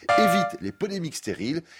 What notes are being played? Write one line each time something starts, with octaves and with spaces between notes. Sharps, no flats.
D5 F5